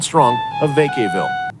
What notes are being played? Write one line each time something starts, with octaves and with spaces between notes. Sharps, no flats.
A5
G#5
F#5